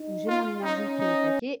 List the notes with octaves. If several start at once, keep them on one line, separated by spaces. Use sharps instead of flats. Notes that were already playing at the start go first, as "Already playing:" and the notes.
Already playing: D#4
F4
C#4 D#4
D#4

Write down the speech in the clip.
où j'ai mon énergie qui est au taquet